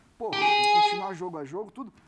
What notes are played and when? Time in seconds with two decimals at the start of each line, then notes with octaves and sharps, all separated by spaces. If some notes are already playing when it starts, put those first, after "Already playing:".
0.33 G4
0.42 G#4